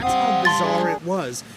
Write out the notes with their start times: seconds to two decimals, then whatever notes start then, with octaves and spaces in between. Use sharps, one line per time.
0.02 G3 C4 F5 F#5 D#6
0.45 A5 C6 A6
0.63 D4 G#4